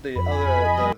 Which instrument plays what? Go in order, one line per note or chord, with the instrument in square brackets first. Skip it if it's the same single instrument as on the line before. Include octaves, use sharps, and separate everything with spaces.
[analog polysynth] F2 B5
G#5
F2 B5
D#5
G3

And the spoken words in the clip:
The other the